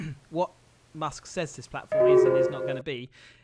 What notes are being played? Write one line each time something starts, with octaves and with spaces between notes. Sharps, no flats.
D#5
F#4
G#4
F4
C5